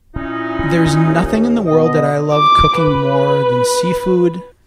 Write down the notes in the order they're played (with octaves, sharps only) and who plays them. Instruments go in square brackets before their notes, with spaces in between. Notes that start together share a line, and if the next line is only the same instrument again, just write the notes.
[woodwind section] A#2 C#4 D#4 [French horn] E4
[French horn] D#2
[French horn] B2 [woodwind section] D#5
[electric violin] D6
B4